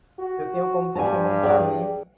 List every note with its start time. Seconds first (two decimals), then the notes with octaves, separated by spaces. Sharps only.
0.19 F#4
0.95 G2 G#5 A5
1.43 G#4 D5 G5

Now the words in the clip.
eu tenho como testemunho para mim